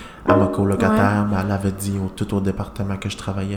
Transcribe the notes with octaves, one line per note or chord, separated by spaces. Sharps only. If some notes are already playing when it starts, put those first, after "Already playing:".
C#4 D4 F#4 A#4 D5 D#5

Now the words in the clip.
à ma colocataire, ben, elle avait dit au, tout au département que je travaillais.